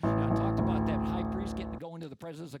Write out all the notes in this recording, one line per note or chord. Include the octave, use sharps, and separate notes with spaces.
A1
A1
D2